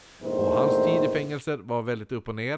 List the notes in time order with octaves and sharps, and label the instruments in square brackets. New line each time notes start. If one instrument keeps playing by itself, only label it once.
[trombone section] E2 G2 A#2 D#3 A3 C5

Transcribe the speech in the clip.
Och hans tid i fängelset var väldigt upp och ner.